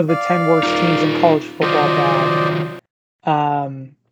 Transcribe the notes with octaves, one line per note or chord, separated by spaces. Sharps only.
D5 F5
D#4 F4 A#4
D#3 F#3 F4 C5 D5 D#5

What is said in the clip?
of the 10 worst teams in college football bad um,